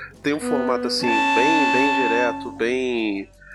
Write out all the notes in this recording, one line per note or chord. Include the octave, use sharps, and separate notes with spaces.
B3
C#4 A5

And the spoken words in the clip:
tem um formato assim, bem, bem direto, bem